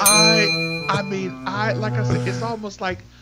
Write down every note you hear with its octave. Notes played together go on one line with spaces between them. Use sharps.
E3
E3
D3
C3
B2
B2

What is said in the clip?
I I mean, I like I said, it's almost like